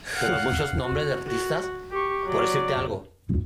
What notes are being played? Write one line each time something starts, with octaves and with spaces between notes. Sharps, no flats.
F5 F#5
F#4
F#4
G4 C#6
F#3 D5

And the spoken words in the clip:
Pero muchos nombres de artistas. Por decirte algo,